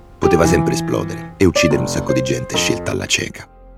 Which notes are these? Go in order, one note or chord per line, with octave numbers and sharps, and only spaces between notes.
G4
E3
D5
F1
C5
F2